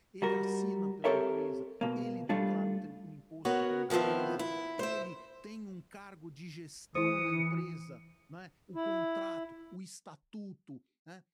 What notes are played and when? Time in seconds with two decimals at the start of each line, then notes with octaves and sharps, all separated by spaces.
0.22 G3 F#4 A#4
1.04 C4 G4 A4 A#4 C#5 E5
1.81 B2 A#3
2.29 G3 A3 D4 F4
3.45 B3 F#4 A#4 C#5
3.90 D#3 F3 B3 C4 E4
4.39 E4
4.79 C5 E5
6.95 E3 E4 C5 D#6 C#7
8.75 E4